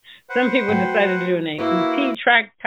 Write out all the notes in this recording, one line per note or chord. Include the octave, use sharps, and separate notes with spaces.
B4 C5 F#5
F#3 A3 G5
A#3 E4 F#4 B4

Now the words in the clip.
Some people decided to do an EP track.